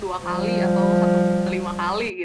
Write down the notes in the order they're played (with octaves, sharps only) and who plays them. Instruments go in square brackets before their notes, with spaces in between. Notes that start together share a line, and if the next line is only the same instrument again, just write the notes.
[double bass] F3 G3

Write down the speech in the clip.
dua kali atau satu lima kali